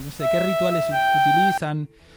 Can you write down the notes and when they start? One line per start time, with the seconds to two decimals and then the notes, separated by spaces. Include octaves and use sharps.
0.21 E5
0.92 G5